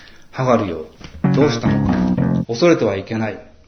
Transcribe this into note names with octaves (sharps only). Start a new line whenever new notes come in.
C#3 F#3
A#2
C#2 G#2
B1 F2
F1 D#2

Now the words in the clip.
ハガルよ、どうしたのか？恐れてはいけない。